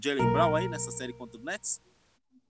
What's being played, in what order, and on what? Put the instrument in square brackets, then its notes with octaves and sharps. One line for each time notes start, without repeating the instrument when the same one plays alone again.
[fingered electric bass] B1 B2 F#3 A#3 [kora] A#4